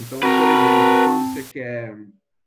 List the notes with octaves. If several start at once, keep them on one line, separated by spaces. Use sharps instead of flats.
C4 F#4 A#4 B4 A5